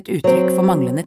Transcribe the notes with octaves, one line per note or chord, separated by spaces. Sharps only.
F#3 C4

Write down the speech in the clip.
et uttrykk for manglende